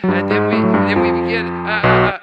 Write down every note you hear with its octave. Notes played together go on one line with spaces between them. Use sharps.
F#3
G2 G3
G#2 G#3
A2 A3
F#3
G2 G3
F2 F3
B1 B2